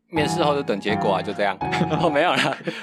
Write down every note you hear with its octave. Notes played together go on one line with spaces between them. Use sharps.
G2 E3 F#5 G#5
G2 E3 F5 G5
F#2 C#3 E3 F#5 G#5
F#5 G#5